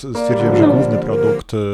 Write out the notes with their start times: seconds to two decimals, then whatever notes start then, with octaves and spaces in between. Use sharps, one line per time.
0.15 A#3 D5
0.31 G3
0.39 D3
0.47 F3
0.62 F3
1.09 A#4